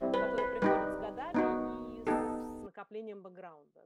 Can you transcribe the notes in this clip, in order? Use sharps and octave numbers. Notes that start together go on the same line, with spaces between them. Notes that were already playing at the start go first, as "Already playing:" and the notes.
Already playing: G3 C4 E4
B4
B4
G3 D#4 G4 B4
B3 D#4 F#4
B3 D#4 G4 A4